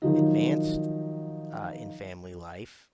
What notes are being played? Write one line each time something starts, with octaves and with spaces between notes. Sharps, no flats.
D#3 F3 F#3 D#4